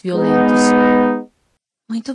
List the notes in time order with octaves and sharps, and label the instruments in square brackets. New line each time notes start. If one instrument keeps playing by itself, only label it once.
[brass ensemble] G#3 B3 D#4